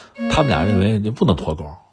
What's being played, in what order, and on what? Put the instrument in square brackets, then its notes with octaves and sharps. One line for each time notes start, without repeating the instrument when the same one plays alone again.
[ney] A#3 [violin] C#5
[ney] B3
A#3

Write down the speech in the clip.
他们俩认为你不能脱钩。